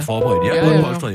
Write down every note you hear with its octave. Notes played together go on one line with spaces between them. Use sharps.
E5
B4
E3
D#3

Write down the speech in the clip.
forberedt. Jeg er Ja, godt ja, polstret.